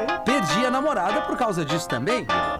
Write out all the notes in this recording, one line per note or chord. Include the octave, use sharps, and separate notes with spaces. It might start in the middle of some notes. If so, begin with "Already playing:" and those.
Already playing: C3 D#3 G#3 C4
F4 G#4
D#4 G4
D#3 G3 D4
F3 G#3 D4
F3 C4 D#4
D4
D#4
C3 D#3 G#3 D4 F4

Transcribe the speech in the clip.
aí. Perdi a namorada por causa disso também.